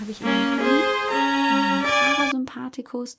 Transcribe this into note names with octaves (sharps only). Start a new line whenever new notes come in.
A#3 C#4
G#4 C5
C#4 A#5
D5 G#5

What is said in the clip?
habe ich Energie. Und meinem Parasympathikus,